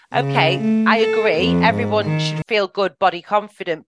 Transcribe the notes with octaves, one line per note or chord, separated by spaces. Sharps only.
C#3
A3
A4
F2
G#2
D#3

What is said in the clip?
Okay, I agree. Everyone should feel good, body confident.